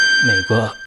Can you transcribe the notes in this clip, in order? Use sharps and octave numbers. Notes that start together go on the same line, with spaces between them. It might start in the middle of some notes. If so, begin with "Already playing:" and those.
Already playing: G6